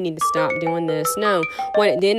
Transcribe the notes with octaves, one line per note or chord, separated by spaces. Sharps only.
D6
C5
C#7
G#5
B4
E6
D#6
D7
G5
D#5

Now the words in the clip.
need to stop doing this? No. What it did